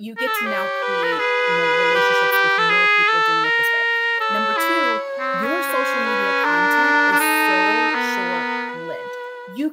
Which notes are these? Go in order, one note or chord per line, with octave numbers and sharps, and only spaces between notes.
A#4
A4
G#4
G4 C#5
B4
A#4
A4
G#4 B4
G4
G4
A4
G#4
A4
A#4
A4 C#5
E4
C4
C#4
C5
B4
D4 A#4
D4
D#4 A4
B3 A#4
B4